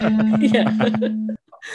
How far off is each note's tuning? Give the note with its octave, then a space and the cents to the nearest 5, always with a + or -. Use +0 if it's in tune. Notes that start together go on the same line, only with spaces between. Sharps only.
A3 -25